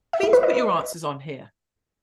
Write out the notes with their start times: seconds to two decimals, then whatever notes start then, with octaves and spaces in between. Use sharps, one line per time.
0.13 E5
0.23 E4
0.33 B4
0.43 D#5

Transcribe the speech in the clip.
Please put your answers on here.